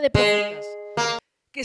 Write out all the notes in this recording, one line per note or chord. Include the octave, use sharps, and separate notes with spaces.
G#3
A#3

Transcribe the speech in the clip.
de profetas que